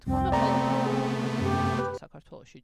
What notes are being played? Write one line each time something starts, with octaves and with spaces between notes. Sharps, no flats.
C2 F2 C4
C3 A3 B3 D5 A#5
G#4
F#2 G4
B4